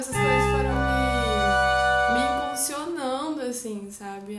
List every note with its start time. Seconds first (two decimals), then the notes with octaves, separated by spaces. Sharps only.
0.12 C2 G#4 A5
0.69 B4 D5 F#5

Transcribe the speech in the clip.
Essas coisas foram me, me impulsionando, assim, sabe?